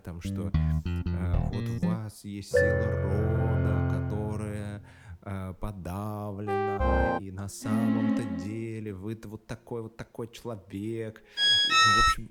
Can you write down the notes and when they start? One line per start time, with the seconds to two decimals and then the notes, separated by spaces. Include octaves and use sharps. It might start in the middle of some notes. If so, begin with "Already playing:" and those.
0.25 G2
0.54 D#2
0.85 F2
1.06 F2
1.33 D#1
1.52 A#2
1.83 F3
2.54 F2 C3 B4 C#5 A6
6.48 G4
6.80 C2 F2 A#2 C5 G5
7.63 A3 C4 C#4
11.38 G#6
11.72 E6 A#6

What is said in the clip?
там что, э, вот в вас есть сила рода, которая э, подавлена, и на самом-то деле вы-то вот такой вот такой человек. И, ну, в общем,